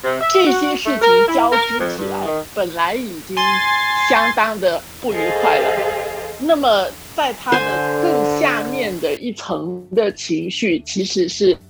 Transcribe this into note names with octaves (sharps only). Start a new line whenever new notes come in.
C3
E5
F#4
A3
A#4
E4
A#4
F2
G2
D#3
G#5 C6 A6
G#4 A4 C5 D#5 F5
D3 C5 G#5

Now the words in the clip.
这些事情交织起来，本来已经相当的不愉快了。那么，在他的更下面的一层的情绪，其实是。